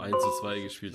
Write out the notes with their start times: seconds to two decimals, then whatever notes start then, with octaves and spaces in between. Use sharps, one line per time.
0.13 F#4 C5 C6
0.23 B5